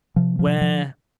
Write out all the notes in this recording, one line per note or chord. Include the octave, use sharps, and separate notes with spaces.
C3 F3
F3
C3
F3